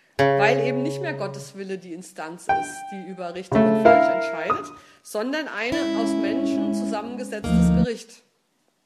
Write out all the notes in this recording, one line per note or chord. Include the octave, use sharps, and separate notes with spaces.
C#3
G5
C#3 A3
E4 A#4 F5
D#6
G#3 C#4 E4
D2 F3 A3 A#3 D#4